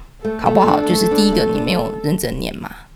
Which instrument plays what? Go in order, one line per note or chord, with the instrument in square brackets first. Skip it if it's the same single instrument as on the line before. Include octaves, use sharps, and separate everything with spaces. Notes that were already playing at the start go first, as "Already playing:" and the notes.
[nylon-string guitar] A3 [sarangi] A4
[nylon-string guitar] A3
D4
A3
D4
A3
D4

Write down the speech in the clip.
考不好，就是第一个你没有认真念嘛，